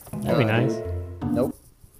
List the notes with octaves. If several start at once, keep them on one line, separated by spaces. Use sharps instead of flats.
B2 D#3 G#3
B4 C#5 D#5 F5 A#5 B5
F4 A4 A#4 D#5 E5
F2
G2 C#3 A#3 B3 D4